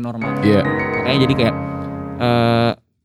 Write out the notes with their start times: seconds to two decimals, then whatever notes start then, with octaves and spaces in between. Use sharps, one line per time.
0.21 C#3 G#3 B3 C#7
0.43 B6
0.64 F#2 D#3 G#3 B3 A#6
0.79 C#7
0.94 C#7
1.08 F2 C#3 G#3